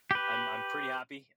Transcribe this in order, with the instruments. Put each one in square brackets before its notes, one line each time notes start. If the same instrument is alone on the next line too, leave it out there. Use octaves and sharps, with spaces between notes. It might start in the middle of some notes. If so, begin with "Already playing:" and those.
[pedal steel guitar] G4 B4